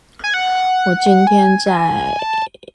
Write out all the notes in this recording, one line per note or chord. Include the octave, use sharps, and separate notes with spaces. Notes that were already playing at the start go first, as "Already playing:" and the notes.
G#5
F#5
G#5
A5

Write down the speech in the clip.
我今天在